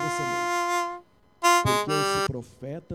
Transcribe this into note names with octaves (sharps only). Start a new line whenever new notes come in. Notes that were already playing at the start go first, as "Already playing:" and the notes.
Already playing: F4
F4
G#3
G3